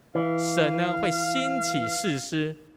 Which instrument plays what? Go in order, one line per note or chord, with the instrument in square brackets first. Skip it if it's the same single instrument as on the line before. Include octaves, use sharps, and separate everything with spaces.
[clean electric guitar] E3 [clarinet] F5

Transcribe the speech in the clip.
神呢会兴起士师